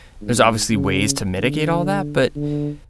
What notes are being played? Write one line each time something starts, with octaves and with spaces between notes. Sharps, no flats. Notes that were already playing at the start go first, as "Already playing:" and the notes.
G#2
C#3
D3
D3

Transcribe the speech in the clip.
There's obviously ways to mitigate all that, but